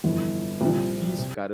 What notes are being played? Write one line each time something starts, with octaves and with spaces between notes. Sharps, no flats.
G1 F2 E3
C2 A#2 F3 C4
C3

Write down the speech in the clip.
Muito difícil, cara.